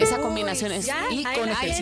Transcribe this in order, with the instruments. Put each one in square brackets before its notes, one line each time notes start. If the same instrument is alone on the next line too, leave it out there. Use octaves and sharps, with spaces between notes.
[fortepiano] A4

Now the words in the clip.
Esa combinación es ya, y ahí con tienen.